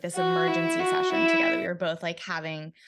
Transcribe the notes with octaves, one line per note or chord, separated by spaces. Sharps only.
F#4
E4
F#4
E4